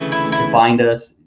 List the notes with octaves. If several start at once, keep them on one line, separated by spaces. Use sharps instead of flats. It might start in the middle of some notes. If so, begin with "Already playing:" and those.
Already playing: D2 C#3 E3 A3
E4
E4